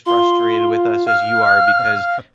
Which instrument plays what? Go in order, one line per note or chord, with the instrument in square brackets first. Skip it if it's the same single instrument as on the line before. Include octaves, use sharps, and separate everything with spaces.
[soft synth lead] F4 [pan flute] C6
[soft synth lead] F5 [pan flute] F6